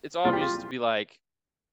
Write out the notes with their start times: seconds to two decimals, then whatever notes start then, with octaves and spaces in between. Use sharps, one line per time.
0.25 C3 E3 G3 C4 F4
0.33 G4
0.41 F4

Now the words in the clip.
It's obvious to be like,